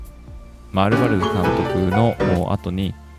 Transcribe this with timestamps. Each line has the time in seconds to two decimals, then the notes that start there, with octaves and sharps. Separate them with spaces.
0.91 A#1 D3 C#4 G4 D6 F#6
1.19 F#1 A3 G#4 C#6 G7
1.43 A2 C3 A4 B4 G#5
1.65 G4 D5
1.91 B4 F5 F#5
2.20 G#2 B2 D3 D#3 F#3 G3